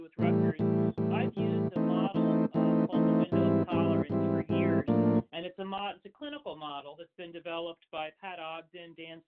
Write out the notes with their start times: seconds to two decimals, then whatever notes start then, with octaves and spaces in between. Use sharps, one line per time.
0.19 A2 E3 G3
0.59 A2 E3 G3
0.98 A2 E3 G3
1.37 A2 E3 G3
1.76 E3 A3 C4 D#4
2.14 E3 A3 C4 D#4
2.54 E3 A3 C4 D#4
2.93 E3 A3 C4 D#4
3.32 G#2 E3 G3 C4 E4
3.70 G#2 E3 G3 C4 E4
4.09 G#2 E3 G3 C4 E4
4.49 G#2 E3 G3 C4 E4
4.88 A2 F3 A#3 D4